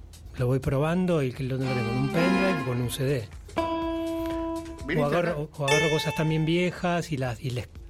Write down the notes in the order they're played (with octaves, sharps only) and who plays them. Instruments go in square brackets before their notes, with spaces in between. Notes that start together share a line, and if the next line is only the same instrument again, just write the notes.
[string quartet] G#3 G4
A#3 C4 E4 F4 G#5
[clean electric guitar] E4
[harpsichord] A4 A5